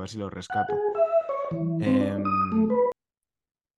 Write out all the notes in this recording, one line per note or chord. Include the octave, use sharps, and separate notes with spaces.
F#5
G#4
E5
C#5
E3
C4
D4
D#6
A3
B4